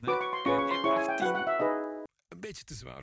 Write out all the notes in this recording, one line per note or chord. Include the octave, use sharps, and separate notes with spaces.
F#4 B4 D6
C#6
C6
C#4 F4 G#4 B4 C#6
C#6
C6
E4 G#4 C#5 C#6
G#5
G5
F#4 B4 F#5
F#5
E5
D#4 G#4 B4 D#5